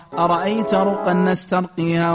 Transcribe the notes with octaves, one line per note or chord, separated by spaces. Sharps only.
C#3 G4 A4 A5
C#4 B4 F5
E4 G4 C#6
D4 G4 E5 C6
G3 G#3 C#4 G#4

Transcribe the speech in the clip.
أرأيت رقا نسترقيها